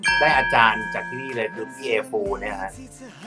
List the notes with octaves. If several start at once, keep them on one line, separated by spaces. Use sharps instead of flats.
A#5 G6 G#6 D7 G7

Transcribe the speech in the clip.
ได้อาจารย์จากที่นี่เลยคือพี่เอฟูเนี่ยฮะ